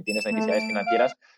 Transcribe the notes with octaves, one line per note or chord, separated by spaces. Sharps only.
E7
A3
D7
F5